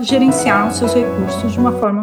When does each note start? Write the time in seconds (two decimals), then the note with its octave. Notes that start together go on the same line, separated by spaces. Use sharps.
0.09 G#2
0.28 E3 B4 E5
0.38 F#5
0.46 G#2 E5 G#5
0.65 F#2
0.84 E4 B4 E5
1.02 F#2 C#5
1.21 F#2
1.27 C#5
1.38 F#2 C#5
1.57 F#3 B4